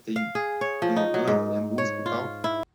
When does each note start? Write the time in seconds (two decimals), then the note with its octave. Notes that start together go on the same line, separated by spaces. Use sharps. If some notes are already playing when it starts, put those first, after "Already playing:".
0.16 F5
0.35 G#4
0.61 C#5
0.82 F3
0.96 D#4
1.14 F#3
1.28 G#2
1.78 C#5
2.06 F4
2.44 E4